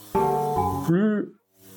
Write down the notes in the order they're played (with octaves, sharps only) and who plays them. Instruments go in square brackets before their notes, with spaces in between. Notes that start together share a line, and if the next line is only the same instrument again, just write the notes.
[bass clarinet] D3 [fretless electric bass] G3 A3 A#3 [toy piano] G4 G#4 A5
[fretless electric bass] F#2 [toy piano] F#4 G#5
[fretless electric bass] C#3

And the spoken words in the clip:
Plus